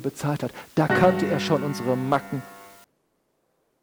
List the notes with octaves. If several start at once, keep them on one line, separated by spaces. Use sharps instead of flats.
G2 F#4 F#6 A#6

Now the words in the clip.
bezahlt hat. Da kannte er schon unsere Macken.